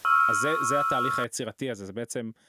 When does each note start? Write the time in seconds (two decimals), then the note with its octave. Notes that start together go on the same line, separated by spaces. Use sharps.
0.05 C#6 E6 F6